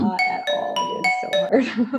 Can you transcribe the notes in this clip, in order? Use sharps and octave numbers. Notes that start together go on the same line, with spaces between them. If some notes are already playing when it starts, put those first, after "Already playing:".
F#5
D5
B5
F#5
D5